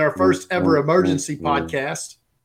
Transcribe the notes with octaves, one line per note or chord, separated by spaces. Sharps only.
F#2
F#2
F#2
E2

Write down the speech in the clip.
our first ever emergency podcast